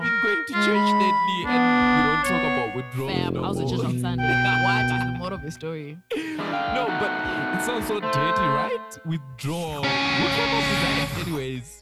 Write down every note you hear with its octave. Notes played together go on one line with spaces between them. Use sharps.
A#4
G#3 F4
B5
B3 D4
B3 C#5
F1
B2
G5
E3 G3 G#3
D3 F5 G5
A3 D#4 F#4 F#5
A3 C5
D2 C#4